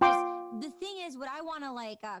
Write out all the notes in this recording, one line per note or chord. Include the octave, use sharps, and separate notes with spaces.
F4 G5 C6 D6